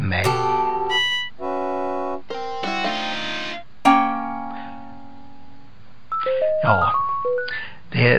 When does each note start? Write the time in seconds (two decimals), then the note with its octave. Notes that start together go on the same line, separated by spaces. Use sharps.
0.24 B2 G4 A4
0.91 B5
1.40 C#4 F#4 B4 E5
2.30 A#4 C5 G5
2.64 G3 E4 F#4
2.84 A3 D4 D#4 F4 F5
3.85 A#3 C#4 G5
6.12 E6
6.26 C5
6.42 D#5
6.67 F6
6.82 D#6
6.94 C#6
7.09 C#6
7.25 B4
7.38 F#6
7.51 A6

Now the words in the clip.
mig. Ja, det,